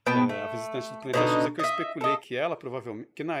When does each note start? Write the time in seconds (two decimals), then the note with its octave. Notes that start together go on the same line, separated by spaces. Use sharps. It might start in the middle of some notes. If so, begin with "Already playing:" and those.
0.06 B2 B3 G5 A5
0.29 A3
1.13 B2 D3 D#4
1.59 D#5 E5
2.01 A4 D#5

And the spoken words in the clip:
É, a Visitante do Planeta X é que eu especulei que ela, provavelmente, que na